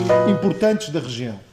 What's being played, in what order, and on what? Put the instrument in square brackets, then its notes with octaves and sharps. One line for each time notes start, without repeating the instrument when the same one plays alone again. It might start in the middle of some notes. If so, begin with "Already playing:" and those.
Already playing: [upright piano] A#2 F#3
B4 D#5